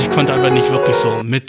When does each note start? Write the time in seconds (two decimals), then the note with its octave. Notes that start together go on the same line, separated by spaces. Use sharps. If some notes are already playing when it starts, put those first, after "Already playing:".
Already playing: F#1 F#2 D#3 A#3 G#4
0.11 F#4
0.36 F#4
0.51 G#4
0.73 C#5
0.83 B4
0.92 A#4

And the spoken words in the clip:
ich konnte einfach nicht wirklich so mit